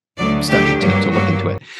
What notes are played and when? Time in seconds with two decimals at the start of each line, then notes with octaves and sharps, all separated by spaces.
0.17 D2 D3 F#3 D5
0.48 D2 D3 F#3 G4
0.80 G2 F#3 A#3
1.11 G2 F#3 A#3 F#4